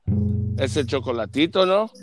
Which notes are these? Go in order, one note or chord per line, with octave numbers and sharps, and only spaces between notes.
F#2 A#2 G#3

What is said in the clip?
Ese chocolatito, ¿no?